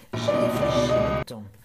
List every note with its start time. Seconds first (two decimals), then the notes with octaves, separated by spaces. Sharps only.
0.13 A#1
0.28 D5
0.34 B2 D#5
0.55 C#2
0.62 D5
0.75 B2
0.89 D#5
0.96 C#2